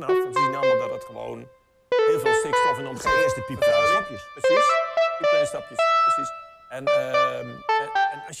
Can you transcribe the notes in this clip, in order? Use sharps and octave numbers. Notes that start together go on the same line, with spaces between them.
F#4
C5
C5
B4
A4
A4
B4
C5
D5
C5
D5
E5
E5
D5
E5
D5
D5
A4
G4